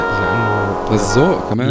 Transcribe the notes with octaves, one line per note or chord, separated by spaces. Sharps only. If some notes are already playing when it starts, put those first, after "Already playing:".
Already playing: F#2 C#3 E3 G#3 A#4
A#4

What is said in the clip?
لأنه للذوق كمان.